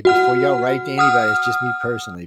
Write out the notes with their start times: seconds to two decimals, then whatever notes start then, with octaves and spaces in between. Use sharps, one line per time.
0.05 F#4 F#5 F6
0.98 F#5 D#6 F6